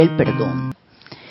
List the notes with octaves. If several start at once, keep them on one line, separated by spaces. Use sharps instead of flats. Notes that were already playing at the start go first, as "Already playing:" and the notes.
Already playing: D#3
C3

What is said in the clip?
el perdón.